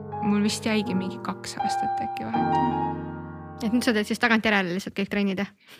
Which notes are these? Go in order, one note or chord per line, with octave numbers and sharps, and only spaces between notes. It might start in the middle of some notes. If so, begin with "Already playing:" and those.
Already playing: G2 D3 G#3
G#5
A#2 G3 A#3
G5
F2 D#3 A#3 G5
A#5
G#5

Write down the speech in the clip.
mul vist jäigi mingi kaks aastat äkki vahet või. et nüüd sa teed siis tagantjärele lihtsalt kõik trennid jah?